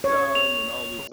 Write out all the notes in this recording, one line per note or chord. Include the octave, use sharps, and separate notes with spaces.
C#5
F7